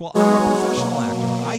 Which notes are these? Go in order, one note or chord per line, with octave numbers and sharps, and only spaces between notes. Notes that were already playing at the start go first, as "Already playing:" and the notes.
F#3 G#3 B3 D#4 F#4 C#5
B2 F#3 A#3